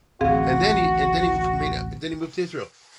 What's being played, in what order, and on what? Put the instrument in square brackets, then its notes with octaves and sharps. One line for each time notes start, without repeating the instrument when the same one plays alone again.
[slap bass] D1 A1 [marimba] C4 G#4 F5 [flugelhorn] F#4